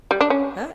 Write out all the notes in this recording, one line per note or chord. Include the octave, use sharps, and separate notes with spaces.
G3
D4
C#4